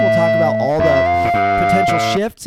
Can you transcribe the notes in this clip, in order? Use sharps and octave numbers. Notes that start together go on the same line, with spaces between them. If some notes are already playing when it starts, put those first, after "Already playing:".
Already playing: A2 E5
F2 E5
F5
A2
G2
A2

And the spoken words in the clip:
We'll talk about all the potential shifts.